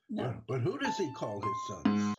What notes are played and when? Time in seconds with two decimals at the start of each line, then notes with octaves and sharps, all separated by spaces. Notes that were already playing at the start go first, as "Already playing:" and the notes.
0.85 A5
1.43 C6
1.85 G#2